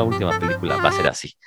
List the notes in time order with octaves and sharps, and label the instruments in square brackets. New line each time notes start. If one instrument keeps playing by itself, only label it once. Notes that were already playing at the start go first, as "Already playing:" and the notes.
Already playing: [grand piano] G2 F3 C4
[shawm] G4
A4
A4
C5
G4
F4
G4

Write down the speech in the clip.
última película va a ser así.